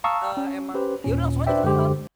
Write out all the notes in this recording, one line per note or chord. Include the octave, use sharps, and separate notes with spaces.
F5 A5 A#5 C#6 D#6 E6
C#4
C#4 G4 B4 C5
D#2 A#2 C#4
D4 B4 C5 D5 E5 G5
F#2 D3 G#3 G4 C5